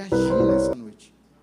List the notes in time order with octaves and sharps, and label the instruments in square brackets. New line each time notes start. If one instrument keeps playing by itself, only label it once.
[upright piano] C2 B4
C5
C2
C#5